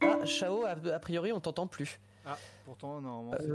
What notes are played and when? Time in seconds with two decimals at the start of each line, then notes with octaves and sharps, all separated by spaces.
0.01 D4 E4 D5 B5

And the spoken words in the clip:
Ah, Chao, a, priori, on t'entend plus. Ah, pourtant, normalement.